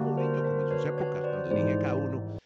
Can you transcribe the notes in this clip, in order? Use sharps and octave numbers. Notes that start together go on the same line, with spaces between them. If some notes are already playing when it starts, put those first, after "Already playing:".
Already playing: D3 G3 A#3 D4 F#4
A#4 C5
A#4 C5
B4 C#5
B4 C#5
C5 D5
G#1 G#2 E3 G3 C4 C5 D5